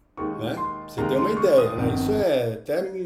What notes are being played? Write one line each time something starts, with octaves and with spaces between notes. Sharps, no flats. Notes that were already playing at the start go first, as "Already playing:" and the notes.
D#2 D#3 G#3 D#4 C#6
C6
D#2 C#3 G#3 D#4 A#5
C6
C#6
D#6
G1 F2 C3 D#3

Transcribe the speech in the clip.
Né? Pra você ter uma ideia, né? Isso é até.